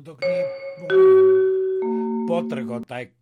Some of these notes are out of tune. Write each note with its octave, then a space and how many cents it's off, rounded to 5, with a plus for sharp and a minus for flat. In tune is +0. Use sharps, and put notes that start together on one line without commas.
C#5 -30
F#4 +40
A#3 -35